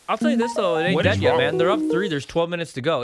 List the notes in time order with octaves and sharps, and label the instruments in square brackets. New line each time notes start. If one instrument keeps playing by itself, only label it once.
[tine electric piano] A#3
A#5
D#5
G5
F3
G2
B4
F#4
D#4
A#4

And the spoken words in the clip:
I'll tell you this though, it ain't What dead yet, man. They're up three. There's 12 minutes to go.